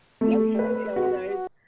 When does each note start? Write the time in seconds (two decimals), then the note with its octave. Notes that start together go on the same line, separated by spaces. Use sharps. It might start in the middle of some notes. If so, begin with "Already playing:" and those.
0.21 A3
0.59 B4
0.96 F#4